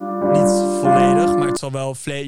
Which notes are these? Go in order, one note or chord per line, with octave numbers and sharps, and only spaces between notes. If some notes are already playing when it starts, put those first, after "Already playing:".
Already playing: G3 D4 F4
G3 D4 F4
G3 D4 F4